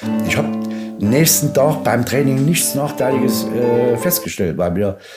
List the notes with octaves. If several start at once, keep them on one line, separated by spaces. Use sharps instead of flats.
A2 A3 D4
F4
G2 G3 D4
C4
C3 A3
D4
D4
A4
A2 G3 C5
A4
G4
A4
C5